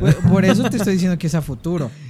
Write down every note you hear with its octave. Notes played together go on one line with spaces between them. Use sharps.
B2 F3 G3 G#3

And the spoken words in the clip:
Por, por eso te estoy diciendo que es a futuro.